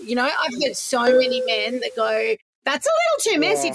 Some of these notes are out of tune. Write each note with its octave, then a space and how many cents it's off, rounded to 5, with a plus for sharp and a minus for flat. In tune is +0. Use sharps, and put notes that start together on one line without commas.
C5 -45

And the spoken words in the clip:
You know, I've heard so many men that go, that's a little too messy Yeah.